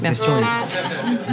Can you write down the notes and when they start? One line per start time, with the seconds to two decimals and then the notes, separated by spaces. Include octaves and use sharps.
0.20 A3 A4
0.41 A#3 A#4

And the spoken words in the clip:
Merci. question. Et-